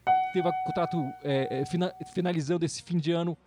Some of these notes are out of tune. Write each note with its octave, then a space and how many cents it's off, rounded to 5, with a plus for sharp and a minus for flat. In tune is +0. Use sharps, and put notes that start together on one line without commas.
F#5 +15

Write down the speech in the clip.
teve contrato é, é, fina, finalizando esse fim de ano.